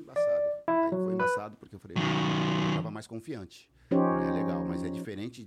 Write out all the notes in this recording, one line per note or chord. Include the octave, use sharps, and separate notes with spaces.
D5
E4
F#3
B4
D#3 F#3
F3 C#4 D#4 G4 C5 C#5